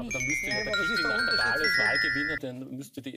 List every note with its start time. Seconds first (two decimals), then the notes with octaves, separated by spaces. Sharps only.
0.11 D7
0.20 C#7
0.30 C7
0.51 A#6
0.74 F6
0.97 F#6
1.19 G6
1.31 G6
1.41 G#6
1.64 B6
1.74 A#6
1.86 A6
1.95 A#6